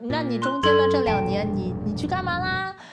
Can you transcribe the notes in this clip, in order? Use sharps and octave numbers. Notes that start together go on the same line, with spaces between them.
A#2
C6 F#6
F#2 A4 C6 G#6
E1 A#1 G2 G5 A5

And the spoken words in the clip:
那你中间的这两年你你去干嘛啦？